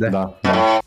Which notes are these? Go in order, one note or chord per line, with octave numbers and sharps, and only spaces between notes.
B2
A2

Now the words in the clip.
Да. Да, да.